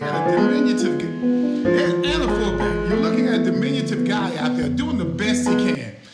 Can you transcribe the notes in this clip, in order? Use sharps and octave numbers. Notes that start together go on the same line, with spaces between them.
D3
E3
F3
G#3 B3
D4
F4
E3
B3
D4
G#2 F3
E3
G#1
G#1 G#3
G#2
G#3
E3
F3 A3
B3
E4
D3
F3
B3
E3
B3
F2
F2
E3
B3
G#3 B3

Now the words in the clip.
You're looking at a diminutive and a fullback. You're looking at a diminutive guy out there doing the best he can.